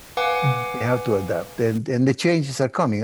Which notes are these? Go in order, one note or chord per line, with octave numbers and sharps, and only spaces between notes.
B4 F5 F#5 G#5 D6